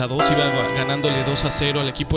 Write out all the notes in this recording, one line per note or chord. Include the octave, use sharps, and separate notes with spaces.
C#4 D#4 E4 G4 B4 F5
G#1 D4 E5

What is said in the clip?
a 2, iba ganándole 2 a 0 al equipo